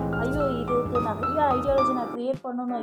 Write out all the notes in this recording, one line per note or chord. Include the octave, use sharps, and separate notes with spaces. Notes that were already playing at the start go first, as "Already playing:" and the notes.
Already playing: A2 E3 G#3 C4
F6
E6
D6
D#6
E6
D#6
D6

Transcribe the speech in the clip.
ஐயோ இதுக்கு நிறைய ஐடியாலஜி நான் க்ரியேட் பண்ணணும்.